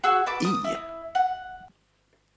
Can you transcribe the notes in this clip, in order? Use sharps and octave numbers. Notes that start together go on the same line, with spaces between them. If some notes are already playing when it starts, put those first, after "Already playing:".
F#4 G#4 E6
B4 A5 D6
D#6
E4
F#5